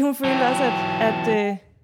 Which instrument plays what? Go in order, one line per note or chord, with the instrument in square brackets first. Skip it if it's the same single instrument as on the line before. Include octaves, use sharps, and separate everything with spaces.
[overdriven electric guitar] E3 F#3 [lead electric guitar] F#5 A5 [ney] G5